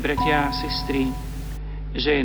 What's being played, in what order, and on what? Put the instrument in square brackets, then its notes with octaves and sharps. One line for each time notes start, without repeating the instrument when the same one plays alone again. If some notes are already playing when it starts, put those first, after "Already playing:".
[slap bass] E1 C4 [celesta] F#5 B5